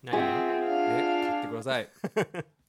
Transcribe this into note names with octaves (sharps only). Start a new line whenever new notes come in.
C4 F4 G#4 E5 F#5
D4 F5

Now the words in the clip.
何が？え、買ってください。